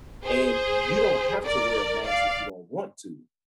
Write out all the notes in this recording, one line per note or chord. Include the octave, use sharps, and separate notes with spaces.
G#4 C5
A#4 D5
D5 F5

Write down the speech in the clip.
And you don't have to wear a mask if you don't want to.